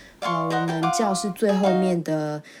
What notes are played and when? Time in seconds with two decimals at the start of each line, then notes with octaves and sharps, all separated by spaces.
0.22 D5 F5 C6 C#6
0.50 A#4 C5 D#5 F#5
0.68 A#4 G5 A5
0.83 F4 F5 F#5 D6
1.49 G#4
1.63 D#4 F#4 F5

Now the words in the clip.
呃我们教室最后面的